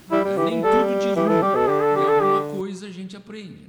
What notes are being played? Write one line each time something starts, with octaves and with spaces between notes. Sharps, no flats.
G3 E4
G3
E3 G4
E3
G3 A4
E3 G4
E3 A4
G3 G4
B2 A4
D3 G4
A4
G4
A4
G4